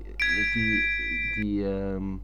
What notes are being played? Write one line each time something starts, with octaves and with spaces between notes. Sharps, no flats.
G#6 B6 D7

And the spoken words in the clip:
met die, die, ehm